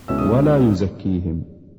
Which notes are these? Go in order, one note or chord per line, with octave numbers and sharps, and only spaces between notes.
C#2 B2 G#3 C#4 E4 E6
D#6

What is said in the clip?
ولا يزكيهم